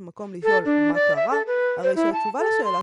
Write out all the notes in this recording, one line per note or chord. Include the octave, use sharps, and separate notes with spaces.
A4
D4
D5
E5
A4
B4
C5
E4
A5
A4
C6